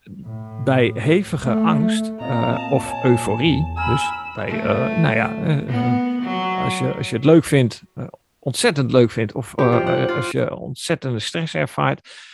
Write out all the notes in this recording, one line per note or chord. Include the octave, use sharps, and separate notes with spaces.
A2
A3
A#2 C4 D#5 F5 A#5
A5
C#5 G#5
E2
G#5 A#5 B5 E6 F6
A3
B3
F#3
G4
F3
F#5
F4